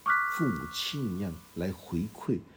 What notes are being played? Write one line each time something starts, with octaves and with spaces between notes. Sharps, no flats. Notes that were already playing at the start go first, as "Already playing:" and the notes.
C#6 D6 F6 F#6 B6